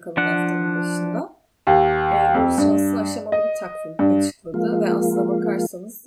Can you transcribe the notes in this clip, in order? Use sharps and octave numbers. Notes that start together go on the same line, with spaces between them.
F3 D4 F#5
D#2
F2
G2
D#5
G2
F3 G#3 A#3 F4